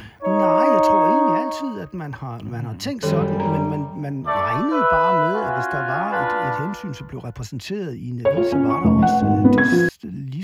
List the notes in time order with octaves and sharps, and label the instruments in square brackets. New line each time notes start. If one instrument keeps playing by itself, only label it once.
[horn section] D#4 C#5
[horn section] F#2 G3 [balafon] D#3 A4
[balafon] A#5
[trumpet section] A3 D5
B4 E5
C#4 F4 F#4 G#5
D4 F4 B4
[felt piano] C#5
F4
C#4
C#6
F1
F#5
G#1
B3
G#6
F3